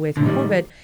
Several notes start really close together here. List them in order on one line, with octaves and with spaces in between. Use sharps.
D3 A2 D#3 G3